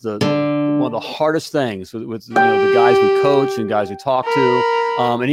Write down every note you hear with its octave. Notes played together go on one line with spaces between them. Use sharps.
D3
G4 G5
A#4 B5